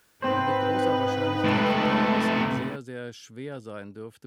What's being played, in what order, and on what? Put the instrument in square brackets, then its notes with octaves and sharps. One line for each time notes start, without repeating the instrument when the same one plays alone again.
[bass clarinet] G#2 [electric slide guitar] C4 C5 [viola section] D#4 B4
[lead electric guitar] C3 A3 [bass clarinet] G#3